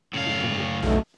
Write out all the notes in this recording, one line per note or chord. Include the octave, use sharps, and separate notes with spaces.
F#2 A2 C#3 F5
B1 E2 B2 A3